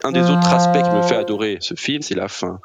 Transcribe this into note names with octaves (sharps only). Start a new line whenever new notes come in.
F3